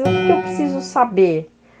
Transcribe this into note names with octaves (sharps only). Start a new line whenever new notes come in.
F#3